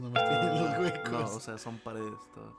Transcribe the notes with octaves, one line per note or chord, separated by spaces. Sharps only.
A4 B4 F5 G5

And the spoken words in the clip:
nomás No, tienen los huecos. No, o sea, son paredes todo.